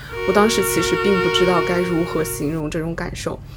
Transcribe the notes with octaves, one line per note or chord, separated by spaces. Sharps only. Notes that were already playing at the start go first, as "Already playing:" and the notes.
F#4 A#4